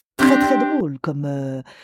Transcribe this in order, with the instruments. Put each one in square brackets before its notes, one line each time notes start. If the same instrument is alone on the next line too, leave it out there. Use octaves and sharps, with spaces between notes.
[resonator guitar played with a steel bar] C4 D4 G4